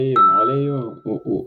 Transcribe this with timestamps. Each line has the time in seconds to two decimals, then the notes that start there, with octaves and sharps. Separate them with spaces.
0.16 E6